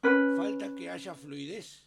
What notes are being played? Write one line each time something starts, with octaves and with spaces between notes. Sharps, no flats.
C#4 B4